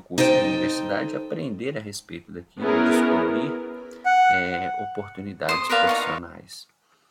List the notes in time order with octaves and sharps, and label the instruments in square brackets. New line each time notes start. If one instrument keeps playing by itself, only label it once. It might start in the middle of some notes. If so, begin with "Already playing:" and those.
[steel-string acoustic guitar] D#4 A4 C5 G5
[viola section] B3 C#4 E4 G#4 A#4
[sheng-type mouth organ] F#5
[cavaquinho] C5 D#6
A#4 B4 D5 F5
D#4 F4 C#6